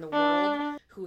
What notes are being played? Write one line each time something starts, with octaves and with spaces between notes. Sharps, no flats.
D4